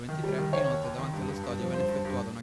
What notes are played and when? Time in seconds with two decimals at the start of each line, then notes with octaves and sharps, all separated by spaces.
0.09 D#3
0.23 G3
0.38 D#3
0.53 D#3 C#5
0.68 D#2
0.84 D#2
0.98 D#3
1.13 G2
1.28 G2
1.43 G2
1.59 F3
1.73 G2 C5
1.89 G2
2.05 G2